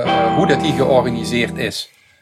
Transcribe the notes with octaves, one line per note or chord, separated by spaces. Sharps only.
E2 G3 A#3 D#4 E4 G5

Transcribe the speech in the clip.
hoe dat die georganiseerd is.